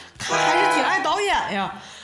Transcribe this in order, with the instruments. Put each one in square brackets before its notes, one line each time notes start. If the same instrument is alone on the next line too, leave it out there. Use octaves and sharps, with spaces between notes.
[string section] D#3 G5 G#5 [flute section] E4 F4 B4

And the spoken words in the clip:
他还是挺爱导演呀。